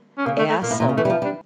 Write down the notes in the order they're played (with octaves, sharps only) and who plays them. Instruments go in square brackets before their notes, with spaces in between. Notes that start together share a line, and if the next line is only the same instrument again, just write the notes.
[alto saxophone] C#4
[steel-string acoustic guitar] C#3 [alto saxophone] A#3
[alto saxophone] A3
A3
[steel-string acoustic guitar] A#2 [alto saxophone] A#3
[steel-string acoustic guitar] A2
A#2
C#3
[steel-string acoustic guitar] E3 [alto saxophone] A3
[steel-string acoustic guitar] G3
F3
G3
[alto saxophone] D4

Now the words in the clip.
é a ação.